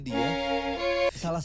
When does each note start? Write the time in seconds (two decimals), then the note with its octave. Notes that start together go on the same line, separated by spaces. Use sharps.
0.11 C#4 A#4 F5
0.77 F4 C#5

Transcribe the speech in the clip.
dia. Salah